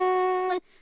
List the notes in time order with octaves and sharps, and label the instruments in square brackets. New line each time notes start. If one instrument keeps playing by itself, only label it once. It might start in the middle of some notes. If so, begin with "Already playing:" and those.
Already playing: [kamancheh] F#4